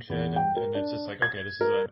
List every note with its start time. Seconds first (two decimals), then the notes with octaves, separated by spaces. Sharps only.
0.10 E2
0.36 G5
0.56 A#4
0.75 D4
1.22 G#6
1.61 A#4